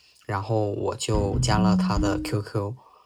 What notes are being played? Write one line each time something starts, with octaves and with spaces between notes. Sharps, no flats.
E2 D#3
F1 B2
D#3 F#3
D#4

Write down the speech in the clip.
然后我就加了他的 QQ，